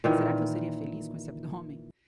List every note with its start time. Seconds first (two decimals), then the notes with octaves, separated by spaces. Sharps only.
0.04 A#2 D#3 E3